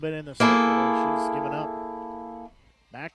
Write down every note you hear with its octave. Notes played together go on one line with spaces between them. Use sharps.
A#3 E4 G#4 A4